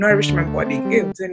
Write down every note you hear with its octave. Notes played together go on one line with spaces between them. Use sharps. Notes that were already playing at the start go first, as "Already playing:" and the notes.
D3
D2
A3
C4
G3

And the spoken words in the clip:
nourish my body,